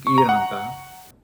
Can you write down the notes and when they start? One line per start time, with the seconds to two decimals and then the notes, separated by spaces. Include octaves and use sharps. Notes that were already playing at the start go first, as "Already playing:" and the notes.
0.07 C#6
0.18 A#5
0.29 F#5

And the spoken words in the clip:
İran'da,